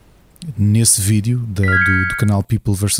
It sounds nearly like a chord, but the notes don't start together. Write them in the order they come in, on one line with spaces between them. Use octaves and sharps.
B6 F6 G#6 G6 C#7